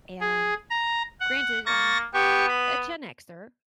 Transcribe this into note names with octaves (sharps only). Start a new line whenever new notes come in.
G#4
A#5
F#5
A#3 C#6 A6 A#6
B3 G4 C#6
B5